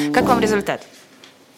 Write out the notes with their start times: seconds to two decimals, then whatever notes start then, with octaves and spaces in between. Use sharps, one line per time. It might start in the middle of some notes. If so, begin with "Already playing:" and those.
Already playing: D3
0.20 C2